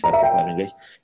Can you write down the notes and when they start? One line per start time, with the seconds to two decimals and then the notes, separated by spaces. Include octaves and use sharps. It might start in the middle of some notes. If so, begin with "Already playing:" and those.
0.04 A#5
0.13 E5
0.23 G5